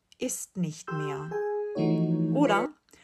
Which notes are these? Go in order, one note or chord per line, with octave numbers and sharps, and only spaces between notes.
G4 C6 E6 G6
G#4 G#5
E3 F3 A3 D#4 F#4 C#5
F4 B4 C#5 D5 B6 C#7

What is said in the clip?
ist nicht mehr. Oder